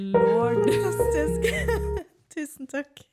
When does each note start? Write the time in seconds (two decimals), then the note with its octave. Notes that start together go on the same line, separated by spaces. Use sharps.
0.14 F3 A#4
0.42 A#2
0.56 G#4
0.71 A#2
0.99 C#2 A#4
1.28 F3
1.56 C#2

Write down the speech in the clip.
lord. Fantastisk. Tusen takk.